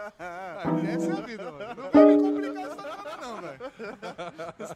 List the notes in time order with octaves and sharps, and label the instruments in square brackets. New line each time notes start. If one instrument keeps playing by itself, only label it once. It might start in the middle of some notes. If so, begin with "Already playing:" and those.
[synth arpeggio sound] E3 F3 G3 B3 D#4 E4
[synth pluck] D4 G#4 D#5